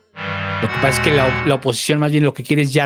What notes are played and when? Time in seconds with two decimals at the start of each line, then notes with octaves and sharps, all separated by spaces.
0.15 G2 D#3 E3 G3
0.68 D#2 A#2 G#3 F#4 F#5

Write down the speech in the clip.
Lo que pasa es que la, la oposición más bien lo que quiere es ya